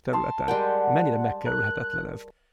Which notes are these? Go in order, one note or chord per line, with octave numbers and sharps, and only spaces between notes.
A5 C6
G3 G#3 A#4 F#5 G5
A#4 F#6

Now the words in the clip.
területen. Mennyire megkerülhetetlen ez?